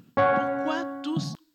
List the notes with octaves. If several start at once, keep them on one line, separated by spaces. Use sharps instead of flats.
C#4 C#5 F#5